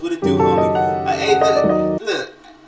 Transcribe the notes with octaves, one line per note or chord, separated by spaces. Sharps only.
F#1 F#2 D#3 F#3 G4
A4
D#5
F#5
F#5
D#5
D5
D#2 D#3 F#3
D#5